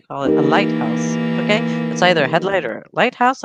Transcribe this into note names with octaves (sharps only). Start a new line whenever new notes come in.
E3 A#3 D#4 G4 A#4